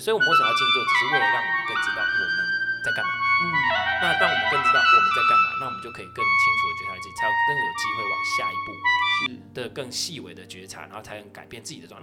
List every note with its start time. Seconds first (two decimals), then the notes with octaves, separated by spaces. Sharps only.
0.19 F#6
0.31 E6
0.42 D6
0.52 D6
0.86 C#6
0.94 B5
1.11 G5
1.20 A#5
1.52 C#6
1.64 D6
1.75 F#6
1.86 G6
1.97 F#6
2.08 G6
2.85 F#6
3.02 C#6
3.19 C#6
3.52 B5
3.63 A#5
3.70 E5
3.75 F#5
3.85 G5
3.98 F#5
4.07 G5
4.19 E5
4.27 F#5
4.36 G5
4.44 B5
4.52 E6
4.62 E6
4.73 F#6
4.85 E6
5.02 E6
5.11 D6
5.18 E6
6.18 C#6
7.17 A#5
7.74 D6
7.84 C#6
8.83 B5
9.00 D6